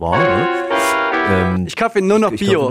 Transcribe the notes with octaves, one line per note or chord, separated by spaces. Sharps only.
C4 F4 F#4 C#5
C#4 E4 G4 A#4 B4 F5
B3 E4 G4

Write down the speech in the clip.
war. Ne? Ähm, Ich kaufe nur noch ich Bio.